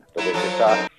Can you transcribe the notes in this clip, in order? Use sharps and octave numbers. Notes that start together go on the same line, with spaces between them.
F#3 E4
F3 F#3 A4
F#2 C4 D#4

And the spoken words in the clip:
Entonces esta